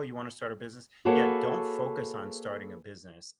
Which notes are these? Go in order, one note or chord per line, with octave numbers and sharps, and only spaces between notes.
A#3 F#4 G#4 A4 B4 C#5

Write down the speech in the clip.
you want to start a business? Yeah don't focus on starting a business.